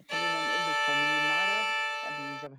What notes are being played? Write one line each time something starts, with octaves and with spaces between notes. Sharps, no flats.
A4 D5